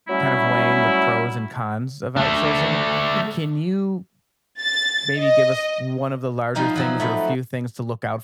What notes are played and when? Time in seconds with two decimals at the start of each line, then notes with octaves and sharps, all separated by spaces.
0.08 F#3 G3 A3 C#4 E4
2.16 A3 D4
4.61 A6
5.18 D#5
6.55 F3 G3 D#4 C5 F5
6.76 C3 F3 F#3
7.00 A3 B5